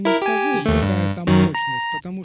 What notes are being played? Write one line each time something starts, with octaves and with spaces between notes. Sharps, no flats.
E4 A#4
G4 G#5
D#2 A3
G2
F#2 D#3 F#3
A#5